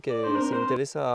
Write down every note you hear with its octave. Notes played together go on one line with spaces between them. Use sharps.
D5
D4 C5
C4 A#4
C5